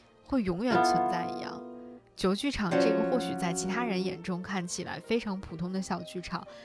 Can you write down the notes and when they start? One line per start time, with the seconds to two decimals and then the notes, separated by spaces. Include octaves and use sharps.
0.71 B3 E4 F4 A4
2.71 F3 F#3 C#4 F#4